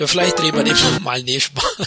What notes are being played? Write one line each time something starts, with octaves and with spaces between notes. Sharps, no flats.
F4 A4 B4 D5
G#5 D#6
A3 A#3 C#4 D#4
F4 F6 G6
D#2 B2 D#3